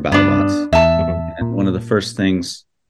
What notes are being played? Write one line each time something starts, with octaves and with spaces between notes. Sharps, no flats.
G2 B3 D4
E2 E5 A5
A#2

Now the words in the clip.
BattleBots. Mhm. And one of the first things